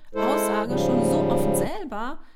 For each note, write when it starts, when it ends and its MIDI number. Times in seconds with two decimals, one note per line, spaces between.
0.15 0.62 56
0.15 0.62 64
0.15 0.62 69
0.15 0.62 72
0.65 1.64 44
0.65 1.64 49
0.65 1.64 53
0.65 1.64 55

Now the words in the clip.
Aussage schon so oft selber